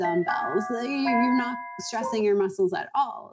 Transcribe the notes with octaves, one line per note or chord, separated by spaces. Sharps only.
E5 B6
F#5 G#5 D6 F#6 G#6
F5 B5 G#6 C7
C5 A#5 C6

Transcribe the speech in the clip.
dumbbells, you're not stressing your muscles at all.